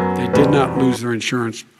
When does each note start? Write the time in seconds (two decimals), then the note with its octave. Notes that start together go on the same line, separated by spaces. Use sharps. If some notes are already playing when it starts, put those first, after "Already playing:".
Already playing: F#2 F#3 B3
0.33 E2 B2 G3 C4 B4
0.76 F#3 B3